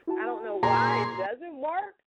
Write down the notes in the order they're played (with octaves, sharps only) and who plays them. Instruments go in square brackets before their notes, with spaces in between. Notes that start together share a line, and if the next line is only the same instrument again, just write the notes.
[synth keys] E4 F#4 A5
[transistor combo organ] A#2 G#4 C6 [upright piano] A#5